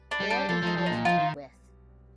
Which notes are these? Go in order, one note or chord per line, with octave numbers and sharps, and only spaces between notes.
D4
G3
D4
F3 A4
F3 D#4
F3
A#2 D#4
F3 F4
D#3